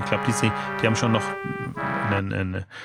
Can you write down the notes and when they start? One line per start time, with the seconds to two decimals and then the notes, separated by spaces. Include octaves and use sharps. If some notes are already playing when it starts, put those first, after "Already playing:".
Already playing: C#3 G3
0.10 G#4
0.66 G4
1.76 C#3 G3 E4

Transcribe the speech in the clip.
Ich glaube, die, die haben schon noch einen, einen,